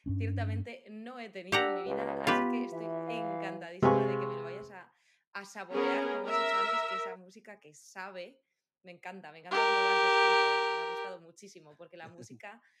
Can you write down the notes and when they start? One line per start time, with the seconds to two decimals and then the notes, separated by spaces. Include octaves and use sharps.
0.06 G2 C#4 D4
1.52 D4 G4 F#5 A#5 E6
1.86 C#2 B4
2.27 B3 F4 G4 B4
2.73 E3 E5
3.07 F5
3.82 C3 G#3 B4 F5 G#5 C#6
5.72 B3 C#4 G#4 A#4
6.27 A#4 E5
9.51 G4 A#4